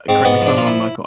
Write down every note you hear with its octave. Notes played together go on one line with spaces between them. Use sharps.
G#2 C4
G#2 B3
F3
D4
F3 F4
E4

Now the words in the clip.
Correct me if I'm wrong, Michael.